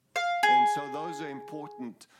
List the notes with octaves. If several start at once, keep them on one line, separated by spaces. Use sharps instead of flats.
F5
G#4